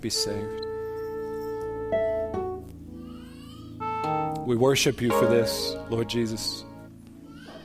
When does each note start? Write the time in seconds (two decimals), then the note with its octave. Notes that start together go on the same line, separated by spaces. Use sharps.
0.14 A4
1.92 E5
2.34 F#4
3.81 A4
4.04 D#3
5.10 G#3 C#4 A#4 C#5